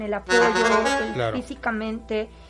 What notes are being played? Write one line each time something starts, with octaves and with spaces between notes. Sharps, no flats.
F#3
F3
F#3
A#3
G#3
C#4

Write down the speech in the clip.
el apoyo, el físicamente,